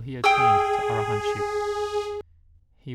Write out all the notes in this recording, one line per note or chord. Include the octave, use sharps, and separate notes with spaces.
G#4 G5 D#6 E6